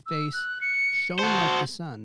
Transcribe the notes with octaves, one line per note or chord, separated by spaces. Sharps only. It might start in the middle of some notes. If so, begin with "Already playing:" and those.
E6
F#6
C#7
F#4 C5 A5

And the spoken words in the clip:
face shone like the sun,